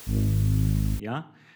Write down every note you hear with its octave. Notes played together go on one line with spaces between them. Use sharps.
G#1